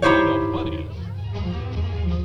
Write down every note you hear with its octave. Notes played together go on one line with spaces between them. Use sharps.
D#4 E4 G4 C5 C#5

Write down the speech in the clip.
be the funniest.